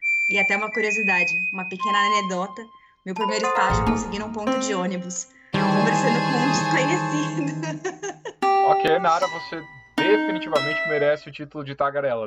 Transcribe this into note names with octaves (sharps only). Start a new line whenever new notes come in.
D7
B6
D#7
C6
A5 B5
C5
A4 C5 F#5 C6 D#6 A6
B4 F5 F#5 A#5 F6
A1 A3 G#4
A#3 D#4 A4
C4
D#3 E3 G3 G#4 C5 C#5 A5
G4
B5
D#4
E5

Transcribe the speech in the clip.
e até uma curiosidade, uma pequena anedota. Meu primeiro estágio eu consegui num ponto de ônibus, conversando com um desconhecido. ok, Nara, você definitivamente merece o título de tagarela.